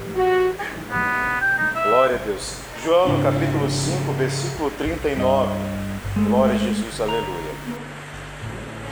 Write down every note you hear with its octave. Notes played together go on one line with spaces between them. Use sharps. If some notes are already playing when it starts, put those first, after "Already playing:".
F#4
B3
G5
D#4
E5
G#2 C#3 D4
G2 D#5
G#3 A3
A#5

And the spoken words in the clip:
Glória a Deus. João, capítulo 5, versículo 39. Glória a Jesus, aleluia.